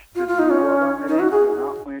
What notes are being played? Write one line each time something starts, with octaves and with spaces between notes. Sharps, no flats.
F4
F4
D#4
C#4
D#4
F#4
G#4